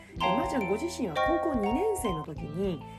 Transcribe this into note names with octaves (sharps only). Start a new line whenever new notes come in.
C#5 F5 G5 A5 A#5 C6
D7
C5 D#5 G5 C#6 F6 A#6
F#5 A#5
C6